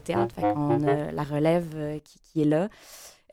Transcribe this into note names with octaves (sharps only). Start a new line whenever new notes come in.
A#2
G#2
A#2
C#3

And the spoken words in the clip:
théâtre, fait qu'on a la relève euh, qui, est là.